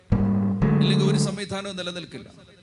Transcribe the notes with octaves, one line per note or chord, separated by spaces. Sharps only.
G#2 G3 A#3
D3 F#3 G#3 A3